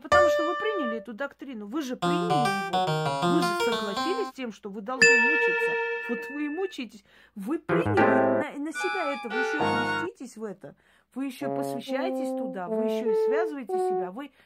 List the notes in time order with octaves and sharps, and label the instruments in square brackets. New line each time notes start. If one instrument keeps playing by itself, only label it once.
[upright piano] D5
[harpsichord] F3
D3
G4
F#3
D#3
C#3
F3
F4
A#4
A3
C4
[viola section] A#4 [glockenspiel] A6 E7
[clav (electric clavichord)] E3 F3
G#2
[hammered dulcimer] A2 C4 [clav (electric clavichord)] G#3 A3 G4
[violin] G#5 D6 [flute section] E6 F#6
[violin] G4 A4 [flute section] G#5 F6 F#6
[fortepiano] G#2 D#3 F3 [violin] A#5 C#6
[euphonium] C#3
C4
A3
A4
F#4